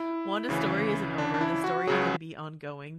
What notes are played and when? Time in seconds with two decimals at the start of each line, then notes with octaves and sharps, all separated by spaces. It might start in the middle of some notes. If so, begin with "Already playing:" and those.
Already playing: E4
0.48 D2 C#3 E3
1.18 D4
1.34 D4
1.41 E4
1.64 F#4
1.87 C#2 C#3 F#3 G#4